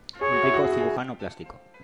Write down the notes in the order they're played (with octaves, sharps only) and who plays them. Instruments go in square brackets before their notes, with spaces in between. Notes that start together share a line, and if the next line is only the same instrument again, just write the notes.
[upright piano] G#4 [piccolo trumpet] C#5
[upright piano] F#4
E4
F#4
G#4
F#4
G#4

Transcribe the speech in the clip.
un rico cirujano plástico.